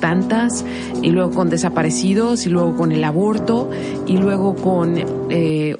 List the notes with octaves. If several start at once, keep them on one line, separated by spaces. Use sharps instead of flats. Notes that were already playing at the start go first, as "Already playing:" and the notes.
Already playing: E2
B2 F#3 B3
E2
B2 F#3 B3
E2
B2 F#3 B3
E2
B2 F#3 B3
G1
F2 C3 E3
G1
F2 C3 E3
G1
F2 C3 E3